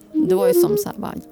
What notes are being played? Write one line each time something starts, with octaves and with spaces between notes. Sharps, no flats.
D#4
F#4
B4
F4
G#4